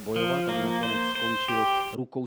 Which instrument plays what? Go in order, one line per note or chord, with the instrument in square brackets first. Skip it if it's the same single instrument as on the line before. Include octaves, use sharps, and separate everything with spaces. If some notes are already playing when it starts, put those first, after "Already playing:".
[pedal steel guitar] F3
A#3
C5
C5
G4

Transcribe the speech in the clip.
bojovat, až nakonec skončil rukou